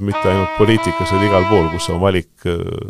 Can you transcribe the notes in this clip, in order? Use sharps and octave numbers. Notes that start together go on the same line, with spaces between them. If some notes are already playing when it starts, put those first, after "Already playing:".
D#4
E4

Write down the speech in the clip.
mitte ainult poliitikas, vaid igal pool, kus on valik,